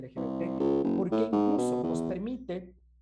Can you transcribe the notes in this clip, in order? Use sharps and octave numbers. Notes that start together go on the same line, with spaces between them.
C2
C#2
F#1
A2
G#2
B2
E2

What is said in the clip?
LGBT, porque incluso nos permite